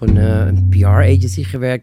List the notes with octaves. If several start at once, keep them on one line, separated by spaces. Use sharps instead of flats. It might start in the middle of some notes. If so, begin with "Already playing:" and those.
F#2 B3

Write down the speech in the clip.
een, eh, een PR-agency gewerkt.